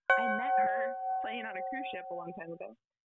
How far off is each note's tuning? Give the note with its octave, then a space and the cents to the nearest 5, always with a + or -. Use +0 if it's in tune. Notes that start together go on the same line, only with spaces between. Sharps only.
C#5 -45 F#5 +35